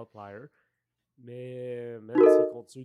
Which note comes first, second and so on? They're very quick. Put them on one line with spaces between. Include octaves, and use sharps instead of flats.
D#4 F#4 A#4 A4 D#5